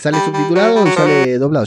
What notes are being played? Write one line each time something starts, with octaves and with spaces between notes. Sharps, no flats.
G3
G3
F#3
G3
F#3
F3
F#3